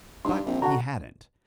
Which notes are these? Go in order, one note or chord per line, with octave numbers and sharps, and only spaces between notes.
G2 D#4 C6
A#1 C4
D3 F#4 F#5 A5 A#5